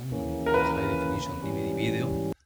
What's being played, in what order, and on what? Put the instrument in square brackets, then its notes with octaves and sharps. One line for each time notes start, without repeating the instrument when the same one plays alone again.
[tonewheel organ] D#2 C#3 E3 A#3 C#4
[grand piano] A#4
B4
[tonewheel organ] G#2 E3 G3 C#4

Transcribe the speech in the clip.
Un High Definition DVD video,